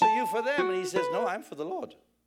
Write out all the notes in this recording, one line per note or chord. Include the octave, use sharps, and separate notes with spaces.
A5
F#4
B4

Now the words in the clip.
Are you for them? And he says, No, I'm for the Lord.